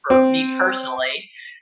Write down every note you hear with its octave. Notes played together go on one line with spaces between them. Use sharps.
C4